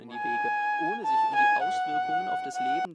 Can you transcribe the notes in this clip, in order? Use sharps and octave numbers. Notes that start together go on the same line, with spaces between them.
G#5
A5
G#5
F#5
F#5